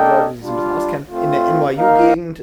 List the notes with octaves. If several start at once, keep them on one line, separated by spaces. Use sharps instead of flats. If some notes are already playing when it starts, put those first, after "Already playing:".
Already playing: A#3 D4 A4 D#5 G5
G3 D4 F4
A3 C4 F4
A#3 D#4 A#4 F5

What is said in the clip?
die Leute, die sich so ein bisschen auskennen, in der NYU-Gegend,